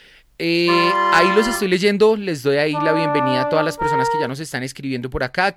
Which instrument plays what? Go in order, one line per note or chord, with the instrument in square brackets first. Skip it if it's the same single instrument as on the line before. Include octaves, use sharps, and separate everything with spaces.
[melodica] G3 F4 D5 C6
[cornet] D4
A#4